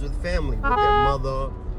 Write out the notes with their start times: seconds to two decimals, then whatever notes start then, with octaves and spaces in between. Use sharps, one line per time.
0.64 C#4
0.70 B3
0.76 G#4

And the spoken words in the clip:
with family, with their mother,